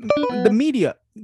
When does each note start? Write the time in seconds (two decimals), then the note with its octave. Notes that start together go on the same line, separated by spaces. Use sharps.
0.10 D5
0.17 D4
0.23 B4
0.30 B3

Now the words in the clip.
the media,